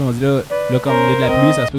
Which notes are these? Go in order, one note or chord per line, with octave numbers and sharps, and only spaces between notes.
B4 D5
C#4 A#4 C5
C4 D#5